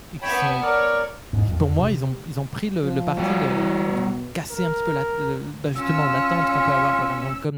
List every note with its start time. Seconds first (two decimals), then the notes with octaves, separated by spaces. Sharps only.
0.22 B3 C#5 E5 G5 A5 B5
0.62 A#4 C#5 D5
1.33 G#2
1.48 F2
1.79 C3
2.81 F3
3.17 G3 F#4 G5
3.48 E3
3.88 B2
4.51 A#4
5.76 C#4 F4 E6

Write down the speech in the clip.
Et qui sont, qui, pour moi, ils ont, ils ont pris le, le parti de, de, de- casser un petit peu la, le- bah justement l'attente qu'on peut avoir, par exemple, comme